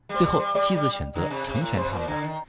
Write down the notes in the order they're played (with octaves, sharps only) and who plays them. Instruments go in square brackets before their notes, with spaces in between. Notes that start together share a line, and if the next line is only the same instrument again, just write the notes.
[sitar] G3 [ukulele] C5
[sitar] G3
[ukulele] C5
[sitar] G3
[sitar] G3 [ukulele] D5
[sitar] G3
D3
C3
C3
A2
[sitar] C3 [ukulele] C5
[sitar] A#2
D3
D#3